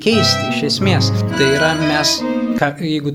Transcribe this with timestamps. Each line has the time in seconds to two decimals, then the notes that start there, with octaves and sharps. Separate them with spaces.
0.12 G2 C3 E5 G5 E6
0.43 B2 A#3
0.74 G#2 C3 F#3 G#3
1.31 E2 E4 F#6
1.79 E4 D#5
2.16 A#3 B3 D#4 C5